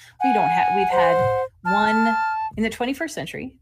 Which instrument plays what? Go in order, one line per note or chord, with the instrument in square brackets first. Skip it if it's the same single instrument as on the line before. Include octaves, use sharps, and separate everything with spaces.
[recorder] F#5 [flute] G#5
[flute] C5
[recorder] A5 [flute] F6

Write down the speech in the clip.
We don't have. We've had one in the 21st century.